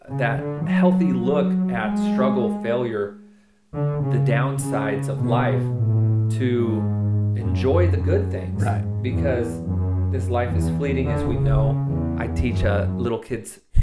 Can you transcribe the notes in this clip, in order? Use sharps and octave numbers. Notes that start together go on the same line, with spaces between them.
C#3
D3
F#3
F#3
G#3
D3
C#3
C#3
B2
A2
G#2
F#2
F#2
F#2
G#2
E2
F#2
E2
D3
C#3
E2
F#2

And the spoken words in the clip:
that healthy look at struggle, failure, the downsides of life to enjoy the good things. Right. Because this life is fleeting, as we know. I teach a little kids